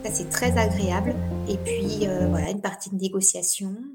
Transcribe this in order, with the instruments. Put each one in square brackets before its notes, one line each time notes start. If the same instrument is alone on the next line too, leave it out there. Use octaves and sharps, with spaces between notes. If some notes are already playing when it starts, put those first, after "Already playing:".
Already playing: [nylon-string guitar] C4
D#3
F2
F2
D4
F2 D#4
F4
F2 C5
A#4
D3 F4
D#4
F2 D4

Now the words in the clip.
Ça, c'est très agréable. Et puis euh, voilà, une partie de négociation.